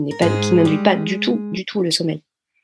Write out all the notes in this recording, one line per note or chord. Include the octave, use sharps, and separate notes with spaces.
A#4
G#2 G#3 G#4
G3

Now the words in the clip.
n'est pas, qui n'induit pas du tout, du tout le sommeil.